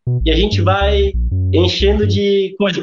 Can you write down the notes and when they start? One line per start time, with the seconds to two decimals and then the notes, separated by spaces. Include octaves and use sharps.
0.07 B2
0.20 A1
0.52 G2
0.81 C#2
1.14 A#1
1.31 F#2
1.80 C2
2.03 G2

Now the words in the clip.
e a gente vai enchendo de coisa.